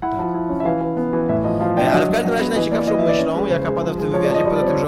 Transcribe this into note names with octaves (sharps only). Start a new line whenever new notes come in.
E4 F#5
F3
E4
C#4
E5
E3 F5
E3
B3
E3
A2 E5
F3 D#5
F3 F5
D4 G5
E5
F#3 D#5
F#3
F#3
B3
E3 D#5
A#3 D5
E3 D#5
E5
E3
D5
C#4 C#5
G#3 B4
C#3 C5
G#3
F3
G#3
F3 C#5
D5
F3 D#5
G3 D#5
D5
C4 C#5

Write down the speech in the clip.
Tak. Okej. E, Ale w każdym razie najciekawszą myślą, jaka pada w tym wywiadzie, poza tym, że